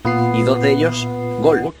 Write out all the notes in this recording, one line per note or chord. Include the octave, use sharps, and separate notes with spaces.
A#2 B3 F4 C7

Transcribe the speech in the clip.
y dos de ellos gol. Oh,